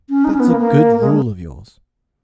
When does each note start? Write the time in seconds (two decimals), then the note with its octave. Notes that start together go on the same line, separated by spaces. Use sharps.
0.10 C#4
0.25 D#4
0.33 C#4
0.40 B3
0.50 A#3
0.60 A#3
1.01 G#3